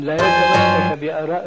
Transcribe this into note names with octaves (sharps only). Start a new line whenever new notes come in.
E2 F3 C5 G#5
G2 F3 F#3